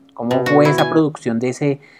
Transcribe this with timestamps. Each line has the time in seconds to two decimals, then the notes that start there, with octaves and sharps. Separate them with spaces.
0.31 B2
0.46 F#4
0.65 E4
0.78 G#5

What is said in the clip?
¿Cómo fue esa producción de ese,